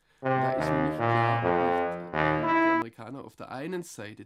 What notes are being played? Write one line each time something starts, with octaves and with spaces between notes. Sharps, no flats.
C3
D#2
A#2
F2
D#2
E4